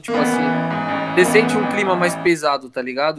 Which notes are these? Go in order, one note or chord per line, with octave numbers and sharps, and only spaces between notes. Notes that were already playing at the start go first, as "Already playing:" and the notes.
A#3
A1 B3
E3
A1
G#2
A1
E3
A#3
A1 B3
G#2
A1
E3
A1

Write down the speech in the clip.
Tipo sim. assim, você sente um clima mais pesado, tá ligado?